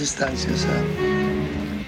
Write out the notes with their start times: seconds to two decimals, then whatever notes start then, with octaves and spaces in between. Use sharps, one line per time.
0.25 D#2 D#3 F#3
0.61 G#4
0.97 D#2 D3 G#3 F#4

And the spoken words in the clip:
instancias a,